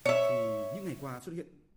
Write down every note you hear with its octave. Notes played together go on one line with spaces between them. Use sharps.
C#5 E5